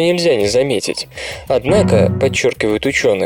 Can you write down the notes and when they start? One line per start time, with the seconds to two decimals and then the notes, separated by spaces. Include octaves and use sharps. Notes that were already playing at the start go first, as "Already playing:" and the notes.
1.69 B2
1.72 F#3
1.76 G2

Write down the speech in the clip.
нельзя не заметить. Однако, подчеркивают ученые,